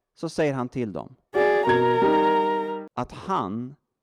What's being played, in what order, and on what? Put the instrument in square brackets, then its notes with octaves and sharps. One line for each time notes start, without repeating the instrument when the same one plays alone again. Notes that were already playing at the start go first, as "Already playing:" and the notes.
[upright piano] F#4 [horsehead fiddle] G#4 D5
[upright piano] B2 G#6 [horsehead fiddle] A#4 A#5
[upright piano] G3 D#4